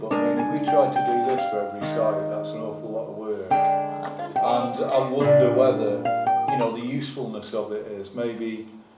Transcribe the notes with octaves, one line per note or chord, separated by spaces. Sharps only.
D3 G#3 D4 A#4
G#5
G5
G5
F5
D#3 G#3 D#4
D3 G#3 D4 G5
G5
A#2 G3 A#3 D4
F5
G5
G#5
A#5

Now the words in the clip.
But I mean, if we try to do this for every site, that's an awful lot of work. I don't think we And need to I wonder whether, you know, the usefulness of it is maybe,